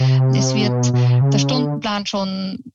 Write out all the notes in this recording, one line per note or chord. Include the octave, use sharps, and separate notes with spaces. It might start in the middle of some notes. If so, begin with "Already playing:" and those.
Already playing: C3
B2
B2
C#3
D3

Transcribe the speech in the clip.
Es wird der Stundenplan schon